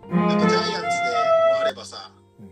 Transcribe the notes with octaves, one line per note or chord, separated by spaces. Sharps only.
F3 G#3
A4
F5
E5